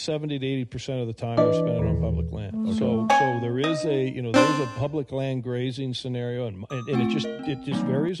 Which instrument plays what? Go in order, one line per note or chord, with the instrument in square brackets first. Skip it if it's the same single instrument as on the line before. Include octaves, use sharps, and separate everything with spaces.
[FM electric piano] E3 D4 D5 [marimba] B4 D#5
[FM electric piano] D#2 E3 [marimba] A#2
[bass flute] A3
[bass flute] C4 [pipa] C#5 G#5
[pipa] D#5
[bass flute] D#4
[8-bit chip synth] C4 D4 C5
[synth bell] D6 D#6
A3 C4 F4 F#5 D7
A#4 D#5
C4 G5
E3 F#3 G3 A#3 C4 D#4